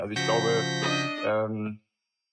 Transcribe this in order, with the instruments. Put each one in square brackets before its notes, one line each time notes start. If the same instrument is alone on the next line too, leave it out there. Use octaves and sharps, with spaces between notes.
[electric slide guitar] C#3 F#4 [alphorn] F3 [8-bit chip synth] G6 A#6 B6
[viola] D4 D#5